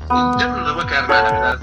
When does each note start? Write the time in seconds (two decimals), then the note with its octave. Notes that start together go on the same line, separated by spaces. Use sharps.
0.10 B3
1.09 A4 C#5 F#5